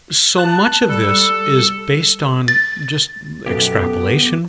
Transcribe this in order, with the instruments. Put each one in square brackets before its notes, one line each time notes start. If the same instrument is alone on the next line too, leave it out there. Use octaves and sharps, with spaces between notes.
[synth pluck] A5 F#6
[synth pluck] G3 [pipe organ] A4
[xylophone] A6
[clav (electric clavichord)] F#2 B2 F5 [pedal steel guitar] B3 G4 [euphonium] A4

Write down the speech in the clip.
so much of this is based on just extrapolation